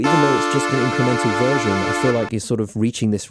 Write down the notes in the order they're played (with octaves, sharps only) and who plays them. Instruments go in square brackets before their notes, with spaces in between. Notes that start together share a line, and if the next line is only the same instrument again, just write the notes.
[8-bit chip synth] D4 F4 A4